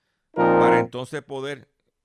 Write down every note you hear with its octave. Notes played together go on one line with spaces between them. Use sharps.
A#2 F3 C4 D#4 A#4